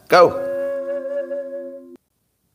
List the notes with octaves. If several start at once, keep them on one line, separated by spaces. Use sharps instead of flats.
C4 F4 C#5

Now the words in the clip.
Go.